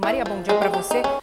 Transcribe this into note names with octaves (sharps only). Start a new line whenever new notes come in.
E3
F3
G#3
G4
G4
D#4
C#4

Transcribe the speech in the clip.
Maria, bom dia para você.